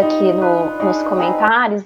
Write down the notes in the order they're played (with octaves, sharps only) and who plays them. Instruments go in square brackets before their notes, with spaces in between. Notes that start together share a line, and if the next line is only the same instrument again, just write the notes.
[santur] G3 C4 F4 [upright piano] D#4
[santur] D4 F4 B4
[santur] D4 G#4 D5 [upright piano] D#4
[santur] C4 D#4 G#4 B4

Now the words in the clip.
aqui no, nos comentários,